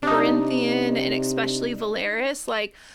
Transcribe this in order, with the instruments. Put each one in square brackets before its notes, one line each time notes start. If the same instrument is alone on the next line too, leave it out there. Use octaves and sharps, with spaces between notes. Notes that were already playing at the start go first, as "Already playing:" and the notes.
[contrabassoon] C3 [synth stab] D4 D#4